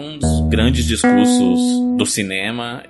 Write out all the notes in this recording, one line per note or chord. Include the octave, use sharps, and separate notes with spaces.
D#2
B3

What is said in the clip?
um dos grandes discursos do cinema